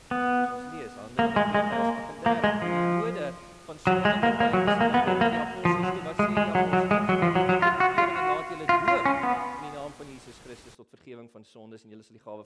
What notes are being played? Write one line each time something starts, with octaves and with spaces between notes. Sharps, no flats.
B3
A#3
G#3
G#3
A#3
A#3
G#3
F3
F#3
G#3
A#3
A#3
F#3
G#3
A#3
B3
F#3
A#3
A#3
F3
F#3
G#3
G#3
F#3
F#3
G#3
F#3
F3
F#3
F#3
F4
F#4
F4
F#4
F4
F4
C#4
B3